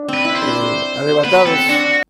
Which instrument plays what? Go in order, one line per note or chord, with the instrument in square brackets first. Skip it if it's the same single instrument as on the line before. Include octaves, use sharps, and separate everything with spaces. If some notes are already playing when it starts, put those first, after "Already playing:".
Already playing: [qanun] D4
C4
[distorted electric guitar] B4
[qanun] E4
[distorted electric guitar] C5
[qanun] D4
[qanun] B3 [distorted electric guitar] B4
[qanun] C4 [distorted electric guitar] A4
[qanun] D4 [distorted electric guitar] F#4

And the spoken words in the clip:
eh, arrebatados